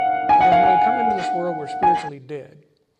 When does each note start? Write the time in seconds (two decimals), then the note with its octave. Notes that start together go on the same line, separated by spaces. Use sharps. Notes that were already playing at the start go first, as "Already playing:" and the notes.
Already playing: F5 F#5
0.29 G#5
0.41 F#5
0.52 F5
0.63 F#5
1.83 G#5